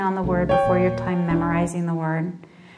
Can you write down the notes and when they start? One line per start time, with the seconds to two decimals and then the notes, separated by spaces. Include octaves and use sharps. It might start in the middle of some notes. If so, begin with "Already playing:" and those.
0.24 C2 D3 A3
0.49 C#5 G5
0.63 D#1 A#2
1.30 E1 D4